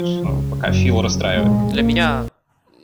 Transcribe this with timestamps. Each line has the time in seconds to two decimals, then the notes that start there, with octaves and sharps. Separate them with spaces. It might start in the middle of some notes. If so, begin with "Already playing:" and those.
Already playing: F3
0.24 C#2 C#3
0.62 F#1 F#2 C#3 F#3
1.00 F1 F2 C#3
1.37 C2 A#2 G#3
1.76 A#1 A#2 A#3